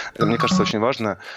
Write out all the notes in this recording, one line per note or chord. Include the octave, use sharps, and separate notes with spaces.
D#3 D#6
C#6
F#3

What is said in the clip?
Мне кажется, очень важно